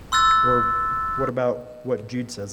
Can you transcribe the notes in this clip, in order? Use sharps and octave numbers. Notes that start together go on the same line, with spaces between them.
C6 E6 F#6 A6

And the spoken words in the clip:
Or what about what Jude says?